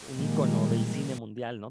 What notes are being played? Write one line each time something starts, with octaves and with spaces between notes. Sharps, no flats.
A#2 D#3 F3 G3 G#3 A#3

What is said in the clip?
un icono del cine mundial, ¿no?